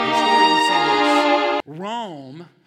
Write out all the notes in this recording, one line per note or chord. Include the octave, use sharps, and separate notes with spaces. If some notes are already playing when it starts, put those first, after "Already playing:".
Already playing: A#3 D#4 G4
A#5
D4 F4 G#4